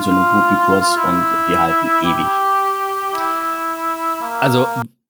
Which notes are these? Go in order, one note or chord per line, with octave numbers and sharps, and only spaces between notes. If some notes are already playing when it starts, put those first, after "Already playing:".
Already playing: F4
E4
G4
E4
A#3